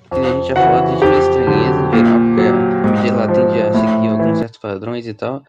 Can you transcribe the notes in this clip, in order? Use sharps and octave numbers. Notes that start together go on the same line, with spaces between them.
F2
C#3 E3 F#4 F#5
F2 G4 G5
D3 F#3
A#2
F#3
G#2
F3
A2
E3